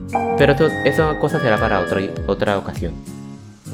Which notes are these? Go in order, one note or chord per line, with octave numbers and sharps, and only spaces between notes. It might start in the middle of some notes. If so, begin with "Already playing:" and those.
A#3 G5 D7
G#2 A#6
E2 D5 G#6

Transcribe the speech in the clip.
Pero eso, esa cosa será para otra, otra ocasión.